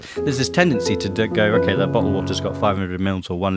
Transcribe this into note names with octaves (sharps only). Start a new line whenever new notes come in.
F2 G#4
F2
F3
B4
F2 A4
F2
F3
F#2 B4
C#3
F#2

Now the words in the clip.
Mm. There's this tendency to d- go, okay, that bottled water's got 500 mils or one